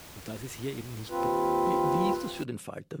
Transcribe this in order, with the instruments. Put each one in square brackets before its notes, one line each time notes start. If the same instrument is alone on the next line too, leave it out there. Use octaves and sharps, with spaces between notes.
[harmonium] D#2 C4 F4 B4